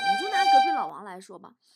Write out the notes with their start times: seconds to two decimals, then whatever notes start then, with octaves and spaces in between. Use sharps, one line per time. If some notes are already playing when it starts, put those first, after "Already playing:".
Already playing: G5
0.32 G5